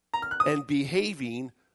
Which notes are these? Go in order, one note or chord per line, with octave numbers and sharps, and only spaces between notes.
A#5
F6
F#6
D#6